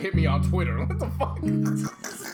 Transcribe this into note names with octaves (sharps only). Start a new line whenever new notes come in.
E2 C#3 F#3
C#3 G#3 D#4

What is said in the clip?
hit me on Twitter. What the fuck?